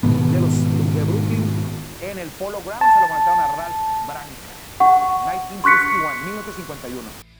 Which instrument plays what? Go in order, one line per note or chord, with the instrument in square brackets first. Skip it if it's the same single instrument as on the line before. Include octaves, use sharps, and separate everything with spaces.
[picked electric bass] G#2 B2 D#3 B3
[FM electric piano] A5
[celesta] F#5 C#6
C6 C#6 F#6 B6 C#7